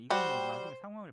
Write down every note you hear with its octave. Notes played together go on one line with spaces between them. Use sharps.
G3 F#4 C5 G5